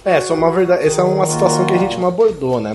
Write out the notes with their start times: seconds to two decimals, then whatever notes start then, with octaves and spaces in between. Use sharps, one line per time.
0.05 F#4
0.82 D#3 G#4
1.25 A#3 F4 F#4
1.71 A#2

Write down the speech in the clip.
É, só uma verdade. Essa é uma situação que a gente não abordou, né?